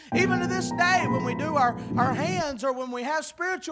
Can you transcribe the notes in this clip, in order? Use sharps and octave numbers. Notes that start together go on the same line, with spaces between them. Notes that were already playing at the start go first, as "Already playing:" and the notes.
B1 A#2 F3 G#3 B3 G5
A#5
A#5
B1 A#2 F3 G#3 B3 B5
A#1 G#2 D#3 F#3